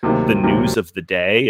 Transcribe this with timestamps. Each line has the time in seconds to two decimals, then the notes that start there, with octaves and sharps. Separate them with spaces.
0.03 D2 C3 D#3 F#3 A#3
0.43 D2 C3 D#3 F#3 A#3